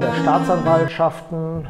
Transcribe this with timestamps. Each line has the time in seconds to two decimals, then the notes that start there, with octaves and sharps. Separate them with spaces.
0.01 E3 A#3
0.17 C#4
0.33 E3 C4
0.49 A#3
0.66 C#3 E4